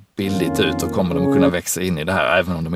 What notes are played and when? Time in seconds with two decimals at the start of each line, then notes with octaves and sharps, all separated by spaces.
0.21 F2 D#3 A#3 C#4 F4
1.09 C#3 A#3 C#4 G#4 C#5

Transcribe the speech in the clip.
billigt ut och kommer de att kunna växa in i det här, även om de